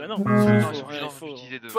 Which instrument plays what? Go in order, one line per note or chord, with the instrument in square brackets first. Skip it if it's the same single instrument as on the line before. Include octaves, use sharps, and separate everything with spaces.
[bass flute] G3
[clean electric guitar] B2 [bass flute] G#3
[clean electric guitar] A#2